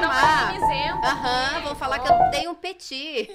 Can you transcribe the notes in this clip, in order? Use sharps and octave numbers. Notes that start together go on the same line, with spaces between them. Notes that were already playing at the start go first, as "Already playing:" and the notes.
Already playing: A5
A#5
A5
F5
F#5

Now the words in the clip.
Vou dar Aham, vão falar vou... que eu dei um petit.